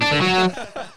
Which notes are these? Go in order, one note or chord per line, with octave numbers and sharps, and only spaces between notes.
D4
D3
F#3